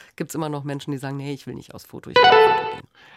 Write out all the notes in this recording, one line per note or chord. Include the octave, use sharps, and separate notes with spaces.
B4
F#5
A4